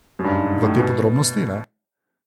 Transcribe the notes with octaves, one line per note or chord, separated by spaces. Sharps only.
F#2
G2
G#2
G#2
A2
B2